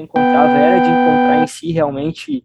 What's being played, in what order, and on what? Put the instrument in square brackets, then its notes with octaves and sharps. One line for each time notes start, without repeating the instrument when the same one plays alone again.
[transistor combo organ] B3 G5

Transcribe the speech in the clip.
encontrava era de encontrar em si realmente